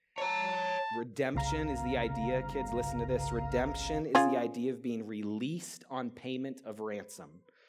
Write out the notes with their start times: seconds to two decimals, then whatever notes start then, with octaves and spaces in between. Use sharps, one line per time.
0.18 C#5 A5 A#5
1.34 G1 C2 C#3 F5 A#5
4.15 C#4 F4 G#4